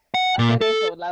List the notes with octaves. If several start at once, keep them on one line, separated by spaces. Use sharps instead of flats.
F#5
A#2
A4